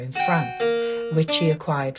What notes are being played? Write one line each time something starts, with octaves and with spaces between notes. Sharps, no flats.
F#4 G5
A#3
D4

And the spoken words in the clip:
in France, which he acquired